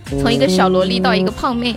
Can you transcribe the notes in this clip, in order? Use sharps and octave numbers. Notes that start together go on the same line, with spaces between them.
C#3
F#3
F#3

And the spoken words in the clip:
从一个小萝莉到一个胖妹。